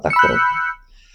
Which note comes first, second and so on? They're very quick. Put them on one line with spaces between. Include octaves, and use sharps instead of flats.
C#7 E6 B5 F#6 G6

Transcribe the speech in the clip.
tak podobně.